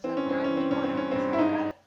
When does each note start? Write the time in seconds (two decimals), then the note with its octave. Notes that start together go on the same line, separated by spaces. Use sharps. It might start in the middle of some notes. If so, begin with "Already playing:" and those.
0.04 E3 C4
0.17 C#4
0.26 G2 C4
0.44 E3 C#4
0.57 C4
0.71 G2 C#4
0.84 C4
0.93 G2 C#4
1.11 G2 C4
1.33 E4
1.38 G#2 D#4